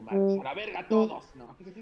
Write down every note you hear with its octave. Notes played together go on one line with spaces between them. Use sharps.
G3
A3